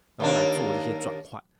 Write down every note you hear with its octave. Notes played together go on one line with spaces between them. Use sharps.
D#2 A#3 D4